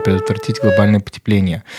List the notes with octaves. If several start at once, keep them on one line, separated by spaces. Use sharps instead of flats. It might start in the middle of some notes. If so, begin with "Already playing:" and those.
Already playing: A4
C#5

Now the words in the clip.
предотвратить глобальное потепление.